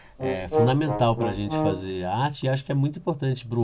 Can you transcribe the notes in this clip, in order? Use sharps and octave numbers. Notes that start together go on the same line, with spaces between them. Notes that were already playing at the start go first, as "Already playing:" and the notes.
C3
D#3
G#2
A#2
D#3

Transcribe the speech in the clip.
é fundamental para a gente fazer arte e acho que é muito importante para o